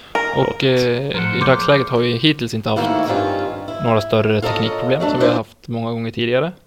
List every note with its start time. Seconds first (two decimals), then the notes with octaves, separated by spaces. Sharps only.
0.15 A#4
1.14 A2 F3 A#4 C5 F#5
1.41 F3 G#4 C#5 C6 D6 G6
2.76 G#2 D#3 A3 A#3 E4 F#4
3.07 G2 D#3 C4 C#4 F4
3.68 E4
4.42 F4 A4 A#4 C#5 D#5
5.00 F#3 A3 D4
5.20 D4 E4 B4 C5 E5